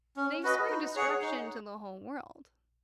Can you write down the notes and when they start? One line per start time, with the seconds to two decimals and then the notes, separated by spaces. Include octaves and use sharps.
0.17 C#4
0.43 F#4 B4 D#5
0.70 D#4
0.96 G#4 C#5 F#5
1.22 D#4